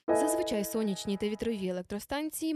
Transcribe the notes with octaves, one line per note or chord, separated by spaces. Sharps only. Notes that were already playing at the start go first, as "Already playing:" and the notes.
E4 A4 B4 D#5 G#5